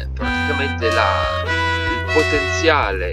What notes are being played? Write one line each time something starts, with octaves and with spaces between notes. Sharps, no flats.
B3 G5
C#5 D#5
E4 B4
F#4 E5